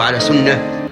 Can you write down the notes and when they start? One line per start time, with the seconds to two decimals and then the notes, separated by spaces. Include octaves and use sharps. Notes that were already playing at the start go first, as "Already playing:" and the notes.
0.17 D3 A3 C4 D#4 D#5
0.45 D4 D5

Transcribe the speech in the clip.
على سنة